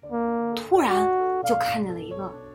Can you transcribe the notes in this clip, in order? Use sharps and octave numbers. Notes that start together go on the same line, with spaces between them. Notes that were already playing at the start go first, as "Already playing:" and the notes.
A#3
F#4
F5